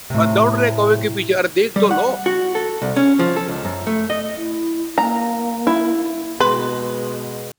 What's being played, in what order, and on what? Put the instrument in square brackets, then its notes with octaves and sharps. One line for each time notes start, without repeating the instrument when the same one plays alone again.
[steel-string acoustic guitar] A2 C3
[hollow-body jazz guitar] G3
F#5
F#4
A4
C2
C#4
F3
A4
C#2
F#2
A3
D#5
[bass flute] E4
[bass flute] A#3 [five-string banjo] A#5
[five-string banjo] E4
[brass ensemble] B2 [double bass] G#3 [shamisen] B4 [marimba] C6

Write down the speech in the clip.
और दौड़ रहे कौवे के पीछे। अरे देख तो लो। देखो,